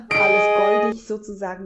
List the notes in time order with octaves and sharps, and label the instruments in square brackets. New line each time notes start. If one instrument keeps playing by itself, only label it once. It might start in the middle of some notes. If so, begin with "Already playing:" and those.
[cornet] G#4 [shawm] D#5 [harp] D7